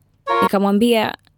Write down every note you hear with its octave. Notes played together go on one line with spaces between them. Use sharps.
F4 A#4 C#5